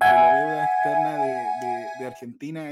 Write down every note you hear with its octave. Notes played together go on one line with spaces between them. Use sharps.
E5 F#5 G#5 G#6